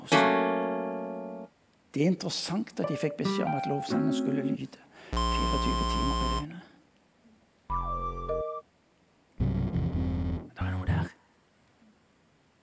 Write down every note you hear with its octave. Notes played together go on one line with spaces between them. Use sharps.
F#3 A3 A#3 C#4
D5
G3
F5 G5
A3 C4 C#4 F#4
A#1 C6
F1 B5 D6
A#4 D#5
B1 G2 C3 F#3
G#1 E2 C3 F3
E1 E2 G2 C4
F#2
F2 A2 D#3 F3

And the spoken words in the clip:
også? Det er interessant at de fikk beskjed om at lovsangen skulle lyde 24 timer i døgnet.